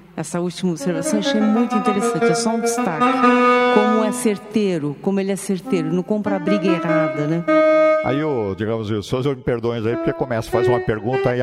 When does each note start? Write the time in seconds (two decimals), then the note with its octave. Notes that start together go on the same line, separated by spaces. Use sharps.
0.80 C#4
0.94 C#4
1.05 D#4
1.10 D4
1.25 C#4
1.41 C4
1.56 B3
1.71 B3
1.86 B3
2.01 A#3
2.21 A#3
2.63 A#3
2.77 B3
3.01 B3
3.07 C4
3.23 B3
5.66 C4
6.26 D4
6.47 D#4
6.68 E4
6.88 D#4
7.48 D#4
9.92 E4
10.53 F#4
11.13 G4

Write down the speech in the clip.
Essa última observação eu achei muito interessante, é só um destaque. Como é certeiro, como ele é certeiro, não compra a briga errada, né? Aí, eu, digamos, os senhores me perdoem aí, porque começa a fazer uma pergunta e